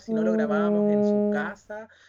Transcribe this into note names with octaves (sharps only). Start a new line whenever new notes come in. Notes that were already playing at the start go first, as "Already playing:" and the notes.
A3
G#3